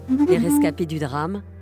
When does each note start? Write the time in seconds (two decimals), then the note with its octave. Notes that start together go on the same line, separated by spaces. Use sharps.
0.09 C4
0.18 D4
0.27 F#4
0.36 A#3
0.46 D4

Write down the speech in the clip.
Les rescapés du drame,